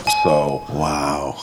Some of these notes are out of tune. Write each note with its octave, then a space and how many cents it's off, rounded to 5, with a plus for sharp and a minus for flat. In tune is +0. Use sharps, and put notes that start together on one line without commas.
G#5 +30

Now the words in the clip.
So Wow.